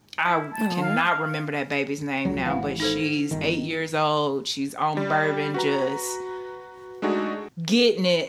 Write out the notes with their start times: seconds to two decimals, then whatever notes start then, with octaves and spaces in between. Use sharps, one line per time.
0.21 E4
0.52 A5
0.80 F5
2.25 F1 C#2 F#3
2.46 G#1 E3 F5 F#5
2.80 D#4 A4 C5
3.31 G1 D#3
4.97 G3
5.54 F#4 B4 A#5
7.02 G#3 A3 D4 D#4 F#4 G#4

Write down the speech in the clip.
I cannot remember that baby's name now, but she's eight years old. She's on bourbon, just getting it.